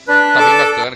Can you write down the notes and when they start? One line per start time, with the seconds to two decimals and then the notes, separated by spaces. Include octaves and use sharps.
0.08 D4 B4
0.39 A4 A5 D6